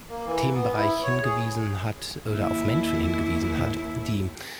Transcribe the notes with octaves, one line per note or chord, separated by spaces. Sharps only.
A#3
E3
B3
E4
C#5
G#4
D#2 E4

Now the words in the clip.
Themenbereich hingewiesen hat oder auf Menschen hingewiesen hat, ja. die